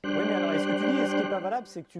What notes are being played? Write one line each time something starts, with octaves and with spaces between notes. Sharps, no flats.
G3 D4 C5 G5 F#6